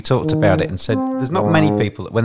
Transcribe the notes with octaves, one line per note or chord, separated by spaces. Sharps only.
D#3
C4
G#2